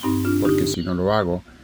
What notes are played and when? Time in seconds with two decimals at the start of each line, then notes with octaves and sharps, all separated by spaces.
0.03 G2 C4 D#4
0.25 D4 F4
0.45 D3 D#4 G4